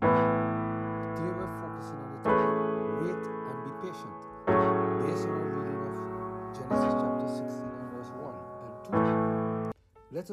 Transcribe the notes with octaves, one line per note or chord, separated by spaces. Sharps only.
A2 E3 B3 E4 B4
E3 A3 C#4 G#4 B4
A2 F#3 A3 C#4 G#4
B2 G#3 C#4
A2 E3 A3